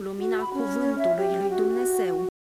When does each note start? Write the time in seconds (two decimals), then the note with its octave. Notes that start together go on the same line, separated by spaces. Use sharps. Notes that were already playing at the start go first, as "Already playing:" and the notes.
0.18 F#4
0.41 B5
0.53 C#4
0.98 E5
1.17 G4
1.50 F#4